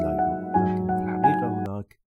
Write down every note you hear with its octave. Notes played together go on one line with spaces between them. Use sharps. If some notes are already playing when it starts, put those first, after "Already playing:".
Already playing: G#2 F#3 E5 F#5
F#5
G#2 F#3 G#5
F#5
G#5